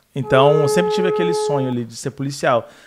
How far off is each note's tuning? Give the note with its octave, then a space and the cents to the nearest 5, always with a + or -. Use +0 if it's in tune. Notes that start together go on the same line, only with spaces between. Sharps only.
G#4 +40